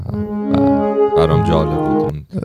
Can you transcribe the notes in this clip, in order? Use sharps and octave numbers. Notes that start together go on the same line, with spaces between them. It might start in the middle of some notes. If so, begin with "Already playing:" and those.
G#3
G#3
C#4
G#3
G#4
G#4
G#4
G#3
F4
D#3
G#3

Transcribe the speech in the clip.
و, برام جالب بود اون